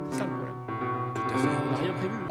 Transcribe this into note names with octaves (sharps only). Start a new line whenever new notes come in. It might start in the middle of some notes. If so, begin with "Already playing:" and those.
Already playing: D3 E3 F#3
C3
B2
A2
B2
B2
A2
B2
C3
D3